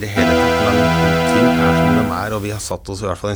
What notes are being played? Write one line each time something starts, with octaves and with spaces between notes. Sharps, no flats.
E2 B3 B4 E5 F5 G5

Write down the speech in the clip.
det hele tatt. Men eh, ting er som de er, og vi har satt oss i hvert fall